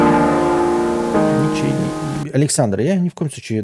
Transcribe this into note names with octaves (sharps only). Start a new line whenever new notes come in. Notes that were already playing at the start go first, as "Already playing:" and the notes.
Already playing: D#2 D3 F3 G#3 A#3 D4
D#3 G#3